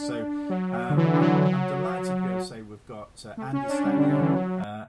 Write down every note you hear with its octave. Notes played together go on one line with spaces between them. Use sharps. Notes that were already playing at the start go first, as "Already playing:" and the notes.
Already playing: D4
F#3
D3
E3
D3
F#3
E3
F#3
A3
C#4
D4
G3
D3
D3
E3
F#3